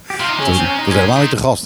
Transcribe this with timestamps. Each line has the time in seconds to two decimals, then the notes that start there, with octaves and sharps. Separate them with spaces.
0.10 G4
0.20 C3 F4
0.29 D#4
0.39 C#4
0.52 C#4
0.60 C4
0.65 C#4
0.79 D#4
0.91 C#4
1.04 D#4
1.16 A#2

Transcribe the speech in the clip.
was- ik was helemaal niet te gast.